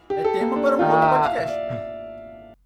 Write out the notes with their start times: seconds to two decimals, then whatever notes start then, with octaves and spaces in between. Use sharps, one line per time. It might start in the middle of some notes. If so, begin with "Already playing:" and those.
0.10 G4
0.24 A4
0.40 A#3
0.56 D4
0.79 F4
1.02 E5
1.25 F5
1.37 E5
1.48 D5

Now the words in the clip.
É tema para um Ah. outro podcast.